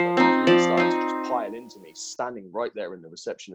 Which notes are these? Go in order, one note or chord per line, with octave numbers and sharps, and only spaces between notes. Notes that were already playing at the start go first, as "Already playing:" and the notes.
Already playing: F3 C5
C4 D#4
F3 D5
C4 D#4